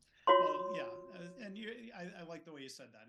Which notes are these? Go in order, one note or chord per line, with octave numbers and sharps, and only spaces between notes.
F4 F#4 C#5 C6